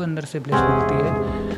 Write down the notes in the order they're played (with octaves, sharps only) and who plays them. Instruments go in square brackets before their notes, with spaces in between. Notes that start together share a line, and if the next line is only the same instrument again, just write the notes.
[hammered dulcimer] G#2 E3 [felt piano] C3 [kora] C4 C#4 F#5 [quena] G#4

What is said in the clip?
अंदर से ब्लेस मिलती है,